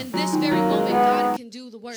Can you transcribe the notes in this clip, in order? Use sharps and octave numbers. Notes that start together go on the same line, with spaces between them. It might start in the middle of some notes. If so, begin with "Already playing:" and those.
F#3 G#3
D#3
F#3 A#3
G#3
G#3 B3